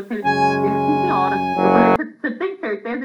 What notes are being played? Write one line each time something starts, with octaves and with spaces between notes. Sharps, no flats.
F#2 C#3 G#3 C#4 G#5
G#5
F#1 F#2 C#3 F#3